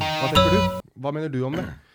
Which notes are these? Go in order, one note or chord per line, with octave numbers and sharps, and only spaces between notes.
D#3
A#1 F#2 F#3 B4 C#5 E6 F7